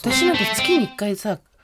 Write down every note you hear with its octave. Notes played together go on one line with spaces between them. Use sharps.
C4
A3
C4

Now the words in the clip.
私なんて月に1回さ